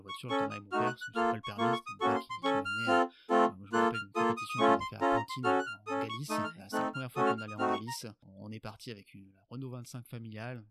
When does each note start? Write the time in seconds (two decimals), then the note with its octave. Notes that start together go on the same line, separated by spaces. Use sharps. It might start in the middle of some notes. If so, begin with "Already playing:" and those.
0.09 C#6
0.29 C#4 A4 C#6
0.50 D#6
0.72 A3 D#4 F#4 F6
0.87 F#6
1.01 F#6
1.15 A#3 F4 A4 F6
1.44 C#6
1.58 A#3 F4 A4 C#6
1.73 C#6
1.86 D#6
2.01 A#3 C#4 F#4 A4 C#6
2.15 C6
2.30 C6
2.43 C#4 A4 C#6
2.65 F6
2.87 C4 F4 A4
3.30 A3 C4 F4 A4
3.73 A#3 F4 A4 F#6
3.94 F6
4.15 A#3 F4 A4 D#6
4.37 D#6
4.49 D#6
4.58 A3 C#4 F4 A4 C#6
4.80 C6
5.01 C#4 F4 A4 A#5
5.16 A#5
5.30 C6
5.44 C#4 F#4 A4 F6
5.59 F#6
5.66 F6
5.87 C#4 A4 D#6
6.09 C#6
6.30 A3 D#4 A4 D#6
6.44 F6
6.73 A3 C4 D#4 A4 F#6
6.94 F6
7.16 A3 C#4 F#4 A4 D#6
7.27 F6
7.38 F6
7.48 D#6
7.59 A3 C4 D#4 F#4 F6
7.73 C#6
7.88 A#5